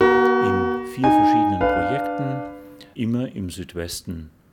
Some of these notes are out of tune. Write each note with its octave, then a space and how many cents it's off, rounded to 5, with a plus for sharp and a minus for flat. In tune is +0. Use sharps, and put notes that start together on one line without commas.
B3 -40 F#4 +30 A#4 +10
D#4 -15 G#5 -15
D4 +0 B4 +20 F5 +0